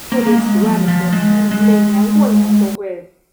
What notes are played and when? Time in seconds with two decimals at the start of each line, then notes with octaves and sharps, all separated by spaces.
0.12 A#3
0.27 A#3
0.38 G#3
0.62 F3
0.88 F3
1.13 G#3
1.51 G#3